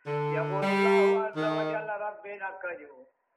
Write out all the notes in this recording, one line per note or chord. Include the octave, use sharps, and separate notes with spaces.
D3
G3
D#3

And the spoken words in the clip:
يقول الله عز وجل ربي نكجو